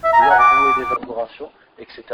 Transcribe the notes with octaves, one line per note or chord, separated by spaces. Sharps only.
E5
A#5
G#5
F#5
D6